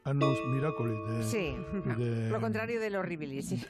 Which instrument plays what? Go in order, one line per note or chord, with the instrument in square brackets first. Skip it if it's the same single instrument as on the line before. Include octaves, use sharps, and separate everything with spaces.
[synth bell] E4 A4 D#5 C#6 D6 D#7